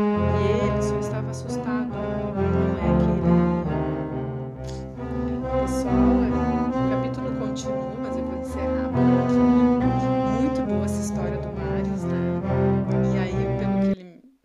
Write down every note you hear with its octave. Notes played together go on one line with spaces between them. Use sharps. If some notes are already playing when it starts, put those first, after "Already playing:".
Already playing: G#3
F2 C3
D2 C3 G#3
F2 C3
D#2 B3
D2 C3 G#3
F2 C3 G3
D2 C3 F3
D#2 F3
D2 C3 D#3
D2 C3
C2 C3
D2 C3 B3
C2 B2 C4
C2 C3 B3
D#2 B3
C2 B2 C4
D2 C3 C4
D2 C3 C4
D#2
D#2 C4
F2 C3 B3
D#2
C2 B2 C4
D2 C3
F2 C3 G#3
D2 C3
D2 C3 G3
F2 C3 F3
F2 C3 G3
C2 C3 G3
C2 B2 G3